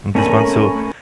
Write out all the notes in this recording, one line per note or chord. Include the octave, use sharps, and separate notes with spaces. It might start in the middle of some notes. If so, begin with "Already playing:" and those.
A3 C#4 A#4 G#5 B5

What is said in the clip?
Und das waren so